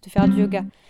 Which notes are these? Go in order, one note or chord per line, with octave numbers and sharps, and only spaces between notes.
F#3 G3 C4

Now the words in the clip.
de faire du yoga.